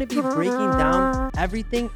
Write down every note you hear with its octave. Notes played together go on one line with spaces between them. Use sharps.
D4
C4
D4
B3
C4